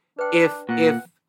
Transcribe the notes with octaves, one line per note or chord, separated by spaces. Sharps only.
D4 B4 G5
A#2 F#5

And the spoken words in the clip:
If if